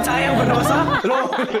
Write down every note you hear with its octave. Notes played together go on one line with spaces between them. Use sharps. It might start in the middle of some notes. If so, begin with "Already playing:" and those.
Already playing: D2 D#5 F5
E3
D#5 F5
C3
D2 F#5 G#5
D2